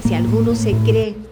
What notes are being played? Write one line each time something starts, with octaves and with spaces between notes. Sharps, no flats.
A2 A#3
A2
A2
A2